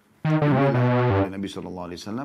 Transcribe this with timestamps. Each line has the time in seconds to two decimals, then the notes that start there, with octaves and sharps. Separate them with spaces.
0.25 D#3
0.42 D3
0.52 C3
0.58 C#3
0.74 B2
1.10 G2